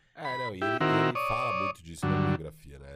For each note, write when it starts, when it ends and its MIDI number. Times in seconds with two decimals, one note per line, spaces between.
0.25 0.49 83
0.62 0.77 64
0.62 0.77 67
0.81 1.10 51
0.81 1.10 60
0.81 1.10 64
0.81 1.10 66
0.81 1.10 70
1.15 1.71 73
1.15 1.71 74
1.15 1.71 87
2.03 2.36 43
2.03 2.36 50
2.03 2.36 54